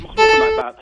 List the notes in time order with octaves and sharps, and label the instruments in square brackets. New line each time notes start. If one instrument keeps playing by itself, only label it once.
[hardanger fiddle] A4